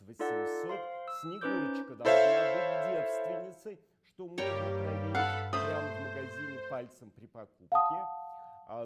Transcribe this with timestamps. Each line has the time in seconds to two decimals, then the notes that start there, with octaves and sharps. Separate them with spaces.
0.19 D#4 F4 A4 D5 F#5
0.69 C5 F5 C6
1.08 E6
1.41 C#4 D#4 B4 C5 D6 G6
2.05 E4 A4 C5 C#5 E5 F5
4.38 G2 G3 A#3 G4 C#5 G5 A#5
5.15 A4 F5 F#5 B5
5.53 A3 C5 B5 D#6
7.72 F5 F#5 A5 D#6